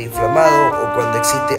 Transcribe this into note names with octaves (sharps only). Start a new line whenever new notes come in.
F4
E4
D4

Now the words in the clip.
inflamado o cuando existe